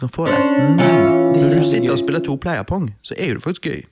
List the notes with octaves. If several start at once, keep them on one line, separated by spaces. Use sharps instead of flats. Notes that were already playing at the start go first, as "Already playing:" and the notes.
C#4 D4 C5
E3 C#4 F4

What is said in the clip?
kan få det. Men Det når du sitter gøy. og spiller toplayer Pong, så er jo det faktisk gøy.